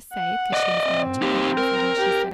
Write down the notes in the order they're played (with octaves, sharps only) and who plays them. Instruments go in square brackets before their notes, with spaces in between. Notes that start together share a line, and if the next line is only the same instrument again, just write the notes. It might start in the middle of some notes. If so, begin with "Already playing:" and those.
[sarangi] F#5
[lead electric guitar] D5 D#5
[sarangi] C4
[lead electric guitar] D#4 G4
A#4
[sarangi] G4